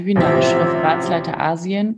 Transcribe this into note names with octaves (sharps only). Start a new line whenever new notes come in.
A1 C3 F3 E5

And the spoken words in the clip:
Duvinage, Referatsleiter Asien,